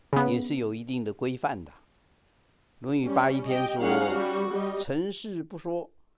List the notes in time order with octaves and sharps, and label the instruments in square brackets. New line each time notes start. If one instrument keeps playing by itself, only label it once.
[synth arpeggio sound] C#3 B3
[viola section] G3 C#4
G4 D#5 G5
G3 C#4 D#4 G#4 F5 F#5
G3 F#4
G3 D#5